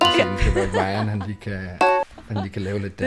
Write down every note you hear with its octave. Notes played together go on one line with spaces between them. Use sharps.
B3 F4 F7 F#7
F#4 C#5 A5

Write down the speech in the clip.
på scenen. Det skal være Ryan, han lige kan, han lige kan lave lidt der.